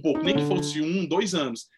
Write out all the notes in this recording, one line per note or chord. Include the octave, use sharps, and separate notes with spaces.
D#4
C#4
D3